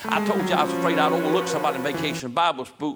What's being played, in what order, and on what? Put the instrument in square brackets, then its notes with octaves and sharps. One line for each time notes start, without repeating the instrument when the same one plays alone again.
[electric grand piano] A3
G#3
G3
F#3
[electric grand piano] F3 [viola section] C#4 F#4 B4
[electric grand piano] E3